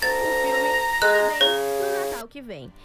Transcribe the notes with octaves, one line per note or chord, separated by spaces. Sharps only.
D2 A#5 A6
G#3 F#6
C#3 C#5